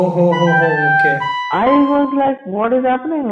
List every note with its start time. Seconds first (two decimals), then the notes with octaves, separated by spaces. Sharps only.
0.32 B5
0.47 G5
0.62 A5
0.76 G5
1.21 B5
1.66 C6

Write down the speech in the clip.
हो हो हो okay I was like, what is happening?